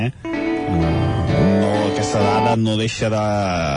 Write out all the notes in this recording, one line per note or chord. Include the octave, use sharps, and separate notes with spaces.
E4
C3 E3 B3 D4 F#4 A4
E4
D4
D4
E2 B2 G3 C4 E4 G4
G2 D3 F#3 A3 D4
B2 G3 C4 D4 F#4 A4
G3 B3 F#4 A4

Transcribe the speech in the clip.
eh? Uh, no, aquesta dada no deixa de,